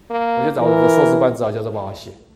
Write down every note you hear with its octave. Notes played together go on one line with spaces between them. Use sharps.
A#3
E3 A#4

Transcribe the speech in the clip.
我就找我的硕士班指导教授帮我写，